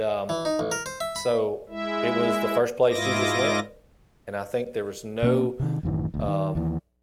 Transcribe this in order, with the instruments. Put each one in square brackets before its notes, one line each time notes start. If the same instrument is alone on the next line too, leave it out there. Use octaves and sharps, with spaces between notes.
[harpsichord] E3
D#4
A1
A#4
C5
E5
B5
[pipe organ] G#3 E4 E5
G#2 E4 F4 D#5 D6 A#6
[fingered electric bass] B2 A#3 C#4
C3 D#3
A1 F#2 D#3 E3
F1 D2
D#3
D#2 E3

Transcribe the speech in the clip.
um, so it was the first place Jesus went, and I think there was no um,